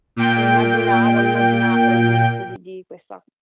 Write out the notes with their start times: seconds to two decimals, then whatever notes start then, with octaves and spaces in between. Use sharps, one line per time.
0.16 A#2 G5